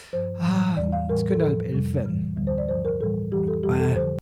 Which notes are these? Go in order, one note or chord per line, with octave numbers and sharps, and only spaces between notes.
G2 F3 C5
A2 E3 G3
E2 E3 G3 D5
F5
A2 E3 G3 A#4
A4
A2 F3 A4
F2 C3 G3
A2 E3 G3
D2 D3 G3
C5
D5
G2 F3 C5
A#4
A2 E3 G3 A4
F2 E3 G3 G4
A4
F2 C3 E3 G3 G4
A4
D3 F3 C5